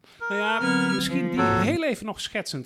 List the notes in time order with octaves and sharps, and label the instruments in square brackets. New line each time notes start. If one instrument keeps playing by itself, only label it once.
[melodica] A#4
[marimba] D3 F#3 C4 [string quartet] B3 F6 G#6
[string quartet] F3
[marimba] G#2 A#3 C#5 [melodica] F#3 A4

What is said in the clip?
Ja. Nou ja, misschien die heel even nog schetsend.